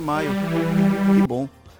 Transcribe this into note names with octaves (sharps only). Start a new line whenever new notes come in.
G3
E3
G3